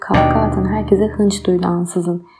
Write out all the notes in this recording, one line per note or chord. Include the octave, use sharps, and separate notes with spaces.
D#2 B2 D4 D#4 G5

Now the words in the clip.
kahkaha atan herkese hınç duydu ansızın.